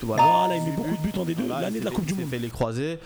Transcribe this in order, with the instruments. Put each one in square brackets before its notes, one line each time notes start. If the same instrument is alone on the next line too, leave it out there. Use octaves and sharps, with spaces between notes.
[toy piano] D#5 A#5